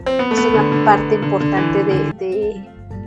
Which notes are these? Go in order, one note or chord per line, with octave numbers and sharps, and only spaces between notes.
C4
B3
A3
B3
D3
D3
D3
D3
E3
D3